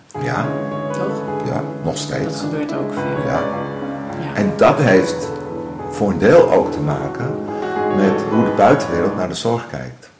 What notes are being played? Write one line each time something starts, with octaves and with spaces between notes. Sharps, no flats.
D2 G#4
C#3 E3 G#3 C#5
D2 C#5
B4
C#3 E3 G#3
A4
D2 G#4
C#3 E3 G#3
D2
C#3 E3 G#3
C#2 D4
C#3 G#3 E4
C#2 B4
C#5
C#3
G#3 D5
C#2
C#3 G#3
C#2
C#3 G#3
E1 C#5
E2 D3 B4
E1 A4
E2 D3
E1 G#4
E2 D3
E1 G#4
E2 D3 A4
A1 F#4
G#2 G#3
A1 G#4
F#4
G#2 G#3 G#4
C#5
A1 A4
G#2 G#3 B4
B4
A1 C#5
G#2 G#3 D5